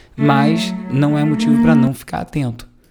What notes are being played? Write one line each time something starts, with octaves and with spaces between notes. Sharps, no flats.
A3
F#3
F#3
A3
A#3